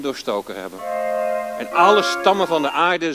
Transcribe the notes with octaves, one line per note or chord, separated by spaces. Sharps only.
A3 C5 D#5 F5
C#4 F4 C#5 D6 F6
A5 A#5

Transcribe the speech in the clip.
doorstoken hebben. En alle stammen van de aarde